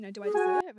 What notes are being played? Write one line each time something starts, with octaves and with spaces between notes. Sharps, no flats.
G#4
F#4 G#5